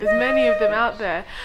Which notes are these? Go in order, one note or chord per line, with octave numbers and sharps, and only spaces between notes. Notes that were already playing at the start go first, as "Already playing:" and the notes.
D#5